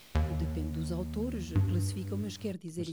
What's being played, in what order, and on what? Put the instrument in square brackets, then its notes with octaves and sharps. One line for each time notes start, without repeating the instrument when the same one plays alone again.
[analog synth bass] D#2
G2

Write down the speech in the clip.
Depende dos autores, classificam, mas quer dizer Uhum.